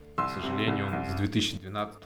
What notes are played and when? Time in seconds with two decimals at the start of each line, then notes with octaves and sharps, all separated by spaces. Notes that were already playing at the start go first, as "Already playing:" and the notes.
0.18 C2 C6 E6
0.43 C3
0.68 C2
0.93 C2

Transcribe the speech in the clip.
К сожалению, он с 2012